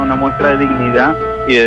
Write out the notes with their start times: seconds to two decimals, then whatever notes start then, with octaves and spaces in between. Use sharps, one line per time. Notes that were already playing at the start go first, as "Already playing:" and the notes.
Already playing: C#2 E5
0.14 C#2
0.40 G#3
0.68 B2
0.94 A3
1.21 A3
1.38 E5